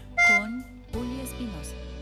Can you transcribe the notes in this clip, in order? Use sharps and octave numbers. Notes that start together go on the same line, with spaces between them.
F5